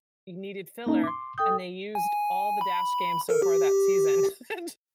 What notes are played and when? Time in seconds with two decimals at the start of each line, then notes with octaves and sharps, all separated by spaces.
0.87 A#3 C#4 D#4
1.04 C6 D6
1.38 A4 G5 D#6 G6
1.95 G#5
2.61 B5
3.29 A4 A#4
3.42 G4